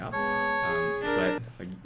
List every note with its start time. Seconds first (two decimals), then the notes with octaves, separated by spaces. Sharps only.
0.13 G#3 B3 C#5 A5
0.67 G#4
1.01 D4 A#4 D5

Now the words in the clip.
up um, but like